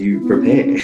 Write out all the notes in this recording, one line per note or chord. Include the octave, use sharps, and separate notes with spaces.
E4
B3
C#4
C#4